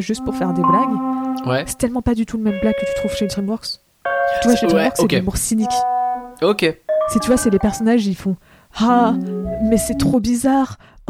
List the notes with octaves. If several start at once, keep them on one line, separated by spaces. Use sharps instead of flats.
C4
C6
C#5
C#5 F5 G6
B3
D#5
D6
D4
C#5
G5
F#3 C4
G#4
C2 E5
C#4